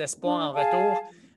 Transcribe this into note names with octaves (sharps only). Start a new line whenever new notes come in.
D4
G#4 F5 A5